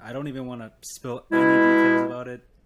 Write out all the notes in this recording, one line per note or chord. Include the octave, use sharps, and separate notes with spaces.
B2 G#3 E4